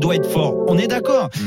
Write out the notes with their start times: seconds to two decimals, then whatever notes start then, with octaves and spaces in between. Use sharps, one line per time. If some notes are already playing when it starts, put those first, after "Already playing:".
Already playing: C3 F#3 A3 C4
0.12 G4
0.58 A4
1.04 C5